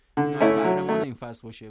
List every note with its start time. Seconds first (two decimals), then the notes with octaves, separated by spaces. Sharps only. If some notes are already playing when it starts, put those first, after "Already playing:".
0.17 D3
0.40 A3 C#4 E4
0.64 F#3
0.89 A3